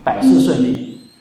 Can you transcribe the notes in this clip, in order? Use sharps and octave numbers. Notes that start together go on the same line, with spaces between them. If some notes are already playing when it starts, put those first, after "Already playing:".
C4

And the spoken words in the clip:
百事顺利。